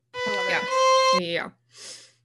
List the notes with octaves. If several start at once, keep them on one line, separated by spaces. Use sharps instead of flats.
B4
C5